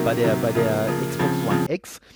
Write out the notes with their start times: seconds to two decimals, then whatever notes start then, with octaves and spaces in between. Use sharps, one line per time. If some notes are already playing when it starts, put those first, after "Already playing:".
Already playing: C3 D#3 F#3 A#3
0.24 C3 D#3 F#3 A#3
0.55 C#3 F3 A#3
0.87 C#3 F3 A#3
1.19 C#3 F3 C4
1.50 C#3 F3 C4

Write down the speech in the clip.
Bei der, bei der Xbox One X,